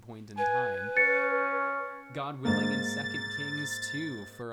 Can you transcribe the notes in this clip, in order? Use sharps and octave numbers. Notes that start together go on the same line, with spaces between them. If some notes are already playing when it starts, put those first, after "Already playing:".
B4 G#5
C#4 A6 C#7
G#2 A#3 A6